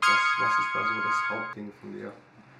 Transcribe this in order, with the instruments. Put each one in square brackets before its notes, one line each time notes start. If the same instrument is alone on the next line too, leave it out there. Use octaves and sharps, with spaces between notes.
[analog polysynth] C6 D#6 F6 G#6 C#7